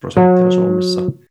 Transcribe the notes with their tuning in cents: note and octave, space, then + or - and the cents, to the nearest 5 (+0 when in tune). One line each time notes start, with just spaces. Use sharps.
F#3 -30